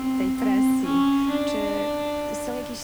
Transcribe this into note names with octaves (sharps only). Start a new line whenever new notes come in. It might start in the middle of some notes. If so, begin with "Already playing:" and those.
Already playing: C4
C4
C#4
D4